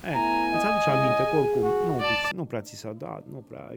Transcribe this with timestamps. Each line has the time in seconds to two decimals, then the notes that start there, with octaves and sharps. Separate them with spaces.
0.14 A3 B3 E4 G#5 A#5
0.52 D#5
0.86 A2 C#3 G#3
1.25 G#4
1.63 F#4
2.01 D5 A5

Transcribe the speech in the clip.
e, îți aduce aminte că oricum nu, nu prea ți s-a dat, nu prea ai